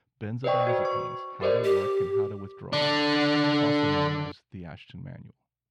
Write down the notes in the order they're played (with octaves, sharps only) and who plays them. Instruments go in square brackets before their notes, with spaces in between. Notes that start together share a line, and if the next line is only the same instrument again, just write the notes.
[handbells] B4 C5 D5 D#5 G5 C#6
F#4 C5
C#6
G4 A4 A#4 C5 D5 D#5
[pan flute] G4
[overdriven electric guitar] D3 D4